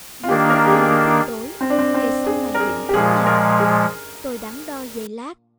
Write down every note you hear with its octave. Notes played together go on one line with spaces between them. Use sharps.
F4
D#3 A#3 D4 G4
A#4
G4
G#4
C4
D4
C4
C4
G#4
A#4
G#4
G4
A#2 F3 G#3 G#4
A#4
G#4